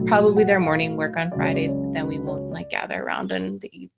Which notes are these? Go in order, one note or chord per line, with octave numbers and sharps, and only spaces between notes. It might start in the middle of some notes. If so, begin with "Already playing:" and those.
Already playing: B1 A2 F#3
G#5
F#5
F5
C#2 C#3 F#3 D5
C#5
D5
C#5
B4
C#5
D5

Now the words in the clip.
probably their morning work on fridays but then we won't like gather around in the,